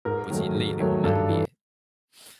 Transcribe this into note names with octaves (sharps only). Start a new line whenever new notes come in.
G#2 A#4
D#3 F#3 A3
G#2
D#3 F#3 A3
G2 A4
E3